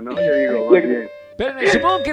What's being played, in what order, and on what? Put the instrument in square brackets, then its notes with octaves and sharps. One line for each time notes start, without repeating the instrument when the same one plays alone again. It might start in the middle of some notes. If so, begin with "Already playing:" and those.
[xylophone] D5
C#5
C#5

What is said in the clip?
¿no? Yo digo, más bien. Pero supongo que